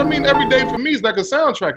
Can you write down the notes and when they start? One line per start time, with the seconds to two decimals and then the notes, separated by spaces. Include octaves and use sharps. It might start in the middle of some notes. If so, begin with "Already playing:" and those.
Already playing: D#2 C#3 E3
0.34 A5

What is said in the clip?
I mean, every day for me is like a soundtrack.